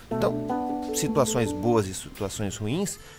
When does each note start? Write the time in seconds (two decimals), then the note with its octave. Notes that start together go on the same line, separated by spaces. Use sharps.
0.11 B2 A3
0.31 D4
0.50 B3 D4
0.69 D4
0.88 A4
1.08 A3
1.27 A4
1.46 D4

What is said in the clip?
Então, situações boas e situações ruins